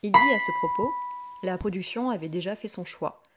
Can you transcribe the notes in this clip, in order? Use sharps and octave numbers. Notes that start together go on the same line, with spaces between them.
B5 C7